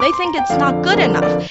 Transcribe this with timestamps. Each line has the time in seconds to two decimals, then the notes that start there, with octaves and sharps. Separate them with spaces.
0.00 D6
0.13 C6
0.25 A#5
0.38 G5
0.50 F2 D3 F5
0.92 F2 D3 A#4
1.22 D5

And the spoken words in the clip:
They think it's not good enough.